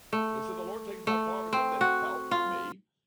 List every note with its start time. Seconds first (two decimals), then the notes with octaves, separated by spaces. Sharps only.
0.13 A3
1.07 A3
1.53 C4
1.81 F#4
2.31 F4